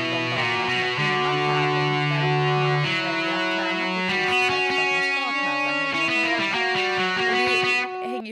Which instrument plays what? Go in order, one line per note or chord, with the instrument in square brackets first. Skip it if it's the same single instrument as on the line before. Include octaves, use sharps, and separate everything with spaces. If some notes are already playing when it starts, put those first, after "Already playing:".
Already playing: [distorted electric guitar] B2 [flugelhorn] E4
[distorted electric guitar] A#2 [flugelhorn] F#4
[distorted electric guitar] B2
[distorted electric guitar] D3 [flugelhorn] F#4
[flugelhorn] F#4
[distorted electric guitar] F#3 [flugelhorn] E4
[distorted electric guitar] G3 [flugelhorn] F#4
[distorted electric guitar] B3
C#4
C#4
[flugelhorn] D4
[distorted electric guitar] C#4 [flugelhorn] E4
[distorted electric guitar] B3
A#3
G3
[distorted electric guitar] A#3 [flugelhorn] F#4
[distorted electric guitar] G3
F#3
[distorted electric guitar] A#3 [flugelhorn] F#4
[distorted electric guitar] B3
B3
B3
[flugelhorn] F#4